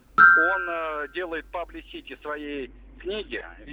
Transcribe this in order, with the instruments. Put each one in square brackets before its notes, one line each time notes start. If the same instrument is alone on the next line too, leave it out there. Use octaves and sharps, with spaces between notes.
[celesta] E6 F6 G6